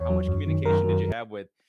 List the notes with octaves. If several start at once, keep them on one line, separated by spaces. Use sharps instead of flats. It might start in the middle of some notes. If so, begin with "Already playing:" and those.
Already playing: E2 C#5
F#3
F#2
D#3
F#2 A#4
F#3